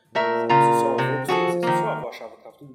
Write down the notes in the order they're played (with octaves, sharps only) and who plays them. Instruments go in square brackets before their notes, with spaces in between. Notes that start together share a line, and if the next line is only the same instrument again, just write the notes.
[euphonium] A#2 [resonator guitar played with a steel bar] A3 A#4 E5
[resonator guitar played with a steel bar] C#3 F4 A#5
C3 C4
[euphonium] F3 [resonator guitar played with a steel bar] F#4 G#4 A4
[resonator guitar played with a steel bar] D#3 A#3